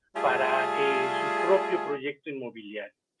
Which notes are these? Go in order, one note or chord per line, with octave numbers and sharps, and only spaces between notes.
G3 A3 F4 G#4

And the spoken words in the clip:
para eh, su propio proyecto inmobiliario.